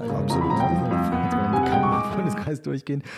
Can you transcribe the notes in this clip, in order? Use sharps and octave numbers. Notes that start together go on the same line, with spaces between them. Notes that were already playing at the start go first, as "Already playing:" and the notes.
Already playing: A#3
C#3
F2 A#5
B5
F2 A#5
G5
F3
F2
B3
B3
C3 G#5
F#5
G#3 G5
C#6
G#3 D6
G#3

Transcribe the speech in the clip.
Also Absolut. Man, ja, mhm. kannst mal den bekannten Freundeskreis durchgehen